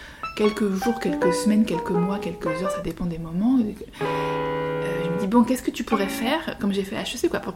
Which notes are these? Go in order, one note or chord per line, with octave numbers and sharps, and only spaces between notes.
E6
C#6
G5
D4
B4
A#4
G#4
C5
D5
D#3 C#4 G4 G#4 B4
A2 C#4 G5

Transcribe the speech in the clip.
quelques jours, quelques semaines, quelques mois, quelques heures, ça dépend des moments. je me dis, bon, qu'est-ce que tu pourrais faire, comme j'ai fait HEC, quoi, pour